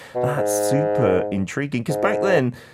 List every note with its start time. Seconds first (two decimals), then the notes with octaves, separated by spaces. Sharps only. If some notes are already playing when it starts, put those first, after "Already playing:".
0.15 B2
0.37 G#2
1.89 G#2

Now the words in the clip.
That's super intriguing because back then.